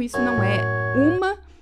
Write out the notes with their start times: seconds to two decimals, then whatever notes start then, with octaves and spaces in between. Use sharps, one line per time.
0.14 F#2 C#5
0.38 A2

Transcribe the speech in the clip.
isso não é uma